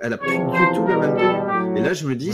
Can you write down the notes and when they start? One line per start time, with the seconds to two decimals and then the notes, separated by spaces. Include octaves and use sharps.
0.21 E2 C3 F3 C#5
0.52 C5
0.84 E2 B2 G3 A#4
1.16 A4
1.47 A2 F#3 G4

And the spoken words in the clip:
Elle a plus du tout la même tenue. Et là, je me dis, Oui.